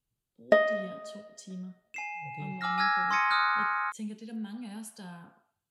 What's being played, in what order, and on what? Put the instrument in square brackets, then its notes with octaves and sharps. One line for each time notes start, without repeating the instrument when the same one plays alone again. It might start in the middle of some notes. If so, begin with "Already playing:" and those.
[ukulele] D#5
[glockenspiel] G#5 C7 E7
G#5 D6 E6 F6 A#6
G#5 E6 F6 G#6 A#6
C6 D#6 G#6 A#6 C#7 D#7
D#6 F6 F#6